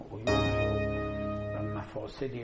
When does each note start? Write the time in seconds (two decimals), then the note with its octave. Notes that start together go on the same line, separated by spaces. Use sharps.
0.27 C#2 G#2 D#5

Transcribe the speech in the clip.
عیوبی و و مفاسدی